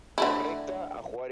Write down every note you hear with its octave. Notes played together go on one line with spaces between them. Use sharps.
D3 A3 E4